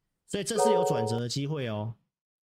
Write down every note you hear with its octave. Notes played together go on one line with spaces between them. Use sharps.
G#4 A4 B4 C#5 F#5 A#5